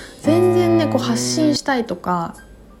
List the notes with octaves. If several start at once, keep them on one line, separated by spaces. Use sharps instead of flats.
A2
B2